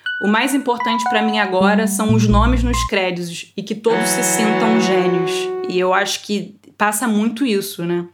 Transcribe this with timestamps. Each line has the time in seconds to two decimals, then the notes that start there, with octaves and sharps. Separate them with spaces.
0.06 F#6
0.80 B5
1.06 F#5
1.61 G3
2.09 A#2
2.31 A#1
2.74 C6
3.88 E3 F#3
4.35 F#4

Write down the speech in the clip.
O mais importante para mim agora são os nomes nos créditos e que todos se sintam gênios. E eu acho que passa muito isso, né?